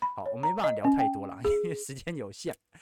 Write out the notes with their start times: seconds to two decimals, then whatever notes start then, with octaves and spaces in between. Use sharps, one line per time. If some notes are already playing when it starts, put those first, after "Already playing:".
0.02 B5
0.26 C#5
0.43 A#5
0.64 D#5
0.85 C#4
0.99 G5
1.45 G#4